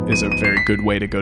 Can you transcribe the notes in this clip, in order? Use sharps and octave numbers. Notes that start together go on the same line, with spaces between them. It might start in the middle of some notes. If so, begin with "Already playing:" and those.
Already playing: G#2 F3 B3
D#7
D#7
C7
B6